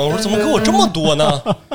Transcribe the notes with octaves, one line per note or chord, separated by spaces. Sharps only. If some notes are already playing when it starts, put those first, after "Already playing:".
A3
G#3
A3